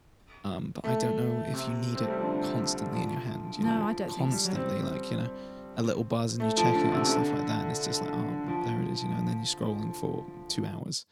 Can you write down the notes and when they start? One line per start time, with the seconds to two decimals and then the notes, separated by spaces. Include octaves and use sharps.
0.84 A3
1.54 C3
1.95 C4
2.02 A3
2.10 G3
2.17 F3
2.23 D3
2.93 F3
3.62 F3
4.32 G3
4.55 C4
4.78 C4
6.40 A3
6.57 F3
6.75 D3
6.87 D3
6.92 C3
7.05 C3
7.09 D3
8.48 F3